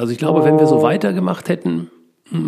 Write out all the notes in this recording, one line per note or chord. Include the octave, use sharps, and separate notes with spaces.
D#3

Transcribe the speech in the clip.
Also ich glaube, wenn wir so weitergemacht hätten,